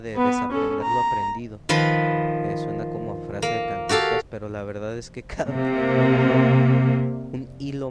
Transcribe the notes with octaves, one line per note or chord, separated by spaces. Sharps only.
B3 B4
C#4 A4
A#5
D#3 F3 B4
A#3
F#4 G4 A4 F5
C3 A#3